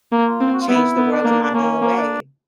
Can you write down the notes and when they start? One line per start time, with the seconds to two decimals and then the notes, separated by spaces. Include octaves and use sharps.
0.12 A#3
0.26 F4
0.40 C4
0.53 F#4
0.61 F4
0.68 B3 E4
0.97 B3
1.12 D4
1.25 A#3
1.43 D4
1.54 A#3 C#4
1.82 A#3
1.96 D4